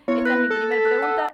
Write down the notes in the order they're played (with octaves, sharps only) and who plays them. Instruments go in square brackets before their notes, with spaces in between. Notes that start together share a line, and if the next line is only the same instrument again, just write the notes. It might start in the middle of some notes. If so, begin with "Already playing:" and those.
[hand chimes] B3 E4 [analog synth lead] C#5
[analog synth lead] B4 [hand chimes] F#6 A#6
[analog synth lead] A4
[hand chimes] B6
F#6
F#5 A5 E6